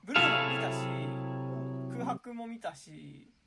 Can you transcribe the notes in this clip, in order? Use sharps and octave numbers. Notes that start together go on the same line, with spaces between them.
C3 F#3 E4 G#4 A4 F5